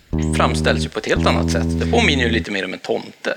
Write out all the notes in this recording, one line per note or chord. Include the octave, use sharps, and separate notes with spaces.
D#2
E2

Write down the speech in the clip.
framställs ju på ett helt annat sätt. Det påminner ju lite mer om en tomte.